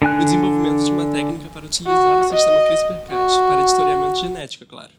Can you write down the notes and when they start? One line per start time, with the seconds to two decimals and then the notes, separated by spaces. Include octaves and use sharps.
0.02 D3 D4 G#5 F#6
1.87 F#4
2.33 D#5
3.11 F#4